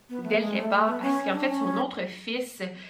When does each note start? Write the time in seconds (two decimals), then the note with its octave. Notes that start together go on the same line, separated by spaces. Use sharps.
0.09 B3
0.24 A3
0.40 G#3
0.55 A3
0.71 A3
0.86 B3
1.02 C#4
1.32 D4
1.48 C#4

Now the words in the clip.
dès le départ parce qu'en fait, son autre fils